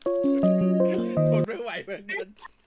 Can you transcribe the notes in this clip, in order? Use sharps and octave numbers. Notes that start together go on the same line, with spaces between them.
F4 C#5
C#4
F#3 D#5
F#3
F4 C5
A#3
D#3 D#5